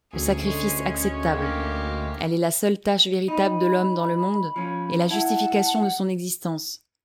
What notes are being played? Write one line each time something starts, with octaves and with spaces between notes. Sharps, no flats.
D2 C#4 G#4
G#3 C#5
A#3 G4
D#4 B5
F3 C#4
E4 F#5 A5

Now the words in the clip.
le sacrifice acceptable. Elle est la seule tâche véritable de l'homme dans le monde et la justification de son existence.